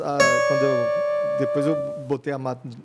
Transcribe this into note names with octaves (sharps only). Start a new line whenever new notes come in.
C#5 D5